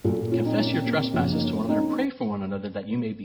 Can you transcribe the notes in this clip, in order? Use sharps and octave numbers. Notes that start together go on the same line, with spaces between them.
A#2 F#3 F4 A4
C#4 F4
C4 D#4
A#3 C#4
C4
A#3
C4
F#2 C#3 F3 A#3 C#4
D#4
A#3 C#4
C4 D#4